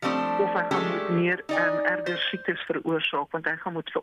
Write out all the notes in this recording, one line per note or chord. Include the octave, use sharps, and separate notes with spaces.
F3 G3 A3 C4 D4
G#3 A3 C#4 D4 G4 A4
D#4 D5 G#5
C5